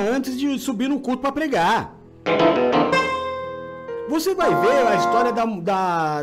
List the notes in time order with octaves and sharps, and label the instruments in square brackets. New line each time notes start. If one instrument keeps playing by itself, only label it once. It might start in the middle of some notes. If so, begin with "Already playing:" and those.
[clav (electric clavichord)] G#2 E3 G3 G#3
D3 E3 F3 G#3 D#4 E4
B2
E2 D3 A#3 C4 D4 D#4
[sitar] C5
[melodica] A#3 C#4 F4 F5